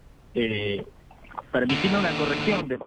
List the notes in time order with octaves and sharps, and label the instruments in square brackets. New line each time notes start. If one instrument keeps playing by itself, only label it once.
[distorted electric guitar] D#2 D3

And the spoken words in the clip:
Eh, permitirme una corrección